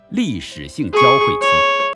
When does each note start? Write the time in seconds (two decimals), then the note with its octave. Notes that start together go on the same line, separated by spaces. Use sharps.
0.93 G#4 C#6
1.41 C#5